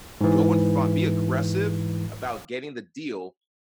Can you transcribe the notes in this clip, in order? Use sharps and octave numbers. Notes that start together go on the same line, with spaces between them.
G#2 E3